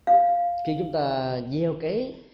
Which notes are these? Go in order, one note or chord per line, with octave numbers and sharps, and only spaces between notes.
F5